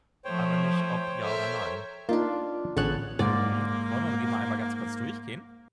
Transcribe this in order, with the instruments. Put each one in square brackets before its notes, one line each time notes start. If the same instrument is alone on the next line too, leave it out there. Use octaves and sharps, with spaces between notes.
[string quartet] F3 A3 [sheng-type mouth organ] C5 C#5 G5
[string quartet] A4 A#4 E5
[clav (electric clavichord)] A#3 D#4 [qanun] D4 F4
[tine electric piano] A1 G#4 F#6 [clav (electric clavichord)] D3 C#4 [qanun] B3 C#5 A5
[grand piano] G#2 [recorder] A#3 [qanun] D5